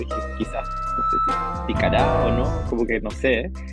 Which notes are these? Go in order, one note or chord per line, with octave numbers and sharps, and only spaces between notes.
D#5 E6
F3 C4 F4
A1 E2 G#2 A3 E6
B3 F#4 D5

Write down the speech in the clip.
Dije, quizás, no sé si picará o no, como que no sé.